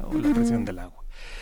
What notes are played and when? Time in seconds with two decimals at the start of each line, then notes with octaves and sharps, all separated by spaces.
0.11 D#4
0.23 D4
0.34 A#3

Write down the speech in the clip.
o la presión del agua.